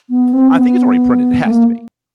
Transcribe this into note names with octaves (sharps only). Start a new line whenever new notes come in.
B3
C4
C4
B3
A3
A#3